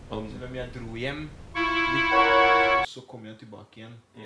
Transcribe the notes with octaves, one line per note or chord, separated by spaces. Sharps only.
E4 F4 C#6
A#4 C#5 F#5